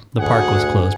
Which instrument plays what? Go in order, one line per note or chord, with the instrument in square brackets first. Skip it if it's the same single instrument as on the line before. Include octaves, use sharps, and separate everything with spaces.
[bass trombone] D2 [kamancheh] G#4 [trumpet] F#5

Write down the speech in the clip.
the park was closed.